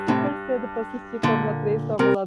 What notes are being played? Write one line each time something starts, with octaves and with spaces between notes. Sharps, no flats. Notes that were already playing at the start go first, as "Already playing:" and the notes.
Already playing: G2
A2 C3
A#2 D3
C3 A#4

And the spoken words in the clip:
super cedo para assistir Fórmula 3, Fórmula